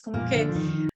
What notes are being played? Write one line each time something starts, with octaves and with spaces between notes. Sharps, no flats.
A#2 A#3
F3
D3 D4
F3
D#3 D#4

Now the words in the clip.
como que,